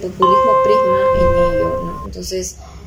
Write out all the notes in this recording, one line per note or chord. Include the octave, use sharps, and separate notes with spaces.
C5 C6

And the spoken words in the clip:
populismo prisma en ello, ¿no? Entonces,